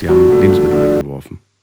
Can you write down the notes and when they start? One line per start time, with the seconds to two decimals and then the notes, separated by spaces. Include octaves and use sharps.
0.09 G2 F#4
0.29 D3 F3 A3 D4
0.51 G2
0.70 D3 F3 A3 D4